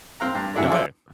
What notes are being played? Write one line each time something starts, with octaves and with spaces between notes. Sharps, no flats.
C4 F5 A#5
G2
A3 A#3 D4 E4 F#4 G#4
F4 G#4 C5 D5 E5 D6